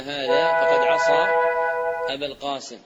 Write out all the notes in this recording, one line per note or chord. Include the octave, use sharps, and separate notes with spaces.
B4 E5 G#5